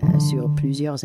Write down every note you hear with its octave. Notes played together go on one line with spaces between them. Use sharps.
D3
F3
D3